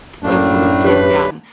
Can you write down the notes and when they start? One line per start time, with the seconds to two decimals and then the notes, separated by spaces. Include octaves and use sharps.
0.23 F#2 A2 A3 A#3 D4
0.85 G4 B4 C#5